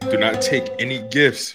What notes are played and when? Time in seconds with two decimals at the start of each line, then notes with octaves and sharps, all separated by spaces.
0.01 C4
0.34 B3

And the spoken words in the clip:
Do not take any gifts.